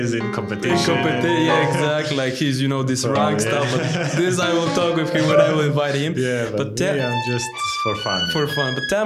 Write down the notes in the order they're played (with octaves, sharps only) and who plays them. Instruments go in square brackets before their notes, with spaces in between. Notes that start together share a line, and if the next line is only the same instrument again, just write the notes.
[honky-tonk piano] G#3 [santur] G4
[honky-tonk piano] G#2 [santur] C#4 F5
[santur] A#5
[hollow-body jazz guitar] B4 C#5 [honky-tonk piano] D5 G#5 C#6
[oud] G#3
F#3
E4
C#4
F3
D5
[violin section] A5
D6
F#6
G#6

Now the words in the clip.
is in competition. in competi- yeah, exactly. Like he's, you know, this So, rank yeah. stuff. But this I will talk with him when I will invite him. Yeah, but, But me, te- I'm just for fun. for fun. But tell